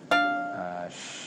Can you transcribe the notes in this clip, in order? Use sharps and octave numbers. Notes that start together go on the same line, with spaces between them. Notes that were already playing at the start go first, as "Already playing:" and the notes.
D4 F5